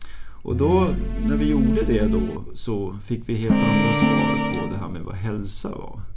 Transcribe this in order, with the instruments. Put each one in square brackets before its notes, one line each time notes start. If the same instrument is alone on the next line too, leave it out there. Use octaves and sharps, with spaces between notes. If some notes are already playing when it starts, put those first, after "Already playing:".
[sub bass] F2 [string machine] F#3 F4
[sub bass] F1 [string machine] A3
[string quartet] D3 A#4 D5 [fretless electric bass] G#3 C4
[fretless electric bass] A3 C4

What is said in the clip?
Och då när vi gjorde det då så fick vi helt andra svar på det här med vad hälsa var.